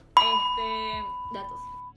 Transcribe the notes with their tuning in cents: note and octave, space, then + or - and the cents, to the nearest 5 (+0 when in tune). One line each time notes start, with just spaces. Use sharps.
B5 +10